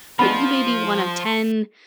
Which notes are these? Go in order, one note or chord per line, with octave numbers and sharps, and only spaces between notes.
F3 B3 D4 G#4 D#5 B5 C6